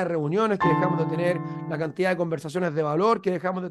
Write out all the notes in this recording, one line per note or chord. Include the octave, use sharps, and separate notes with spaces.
D3 E3 A5 C6 A6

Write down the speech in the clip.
de reuniones que dejamos de tener, la cantidad de conversaciones de valor que dejamos de